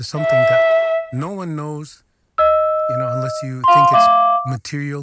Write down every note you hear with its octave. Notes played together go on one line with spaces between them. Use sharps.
E5
D#5 E6
F5 C6
E5 F5 D6